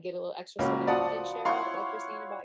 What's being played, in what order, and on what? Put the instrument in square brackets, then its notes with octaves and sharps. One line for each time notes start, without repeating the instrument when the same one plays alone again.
[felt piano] C#2 A#3 C#4 [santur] F#3 B4
[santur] F3 D#6 [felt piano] D5 F#5 A5
[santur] E4 C#5 F#5 [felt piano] F5 C6 C#6
[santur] C#5